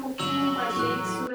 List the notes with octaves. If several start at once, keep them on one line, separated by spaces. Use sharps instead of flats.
G1 F#3 E6 F#7
E2 A2 C#6 F#6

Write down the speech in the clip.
pouquinho com a gente sobre